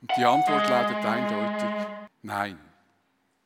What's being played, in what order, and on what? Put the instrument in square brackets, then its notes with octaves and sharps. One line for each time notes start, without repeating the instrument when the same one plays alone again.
[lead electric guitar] F#5
G#3